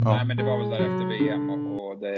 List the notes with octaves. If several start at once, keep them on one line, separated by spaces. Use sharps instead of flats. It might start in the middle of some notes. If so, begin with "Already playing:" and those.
Already playing: A#2
G#3
C3 F#3
D3
A#2